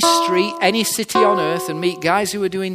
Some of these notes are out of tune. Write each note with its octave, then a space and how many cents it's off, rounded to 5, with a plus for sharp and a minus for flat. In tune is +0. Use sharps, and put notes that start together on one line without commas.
E4 +30 D5 +0
F#4 +0 C5 +0